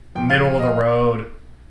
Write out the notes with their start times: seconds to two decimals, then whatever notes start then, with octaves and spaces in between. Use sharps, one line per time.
0.15 A#2 F3 G5
0.30 F5
0.59 D#5